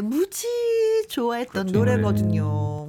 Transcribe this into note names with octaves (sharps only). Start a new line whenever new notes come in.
G#2 G#3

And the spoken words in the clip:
무지 좋아했던 그렇지, 노래거든요.